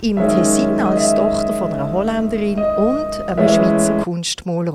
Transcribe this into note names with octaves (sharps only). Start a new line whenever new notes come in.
F#2 D#3 G#3 C#4 E5
D#5
E5
D#5
A2 E3 G#3 C#4 E5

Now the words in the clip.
im Tessin als Tochter von einer Holländerin und einem Schweizer Kunstmaler